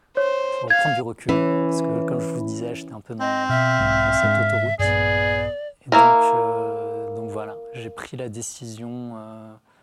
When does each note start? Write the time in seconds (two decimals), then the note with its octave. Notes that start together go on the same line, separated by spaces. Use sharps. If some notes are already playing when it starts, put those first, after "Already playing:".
0.17 C5 C#5
0.70 F5 G#6
1.29 E3 C#4
3.20 C4 D#5
3.49 B2 E5 F5
3.80 B1 G#2
4.23 G#2 G#3 D4
4.79 A#1 G2 B3 G#4 D5
5.92 A#3 E4 A#4